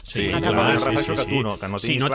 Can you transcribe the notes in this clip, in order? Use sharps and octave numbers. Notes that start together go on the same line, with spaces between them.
E4 G#4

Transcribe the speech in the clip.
Sí, clar, cosa em és- refereixo que tu no, que no si tinguis no et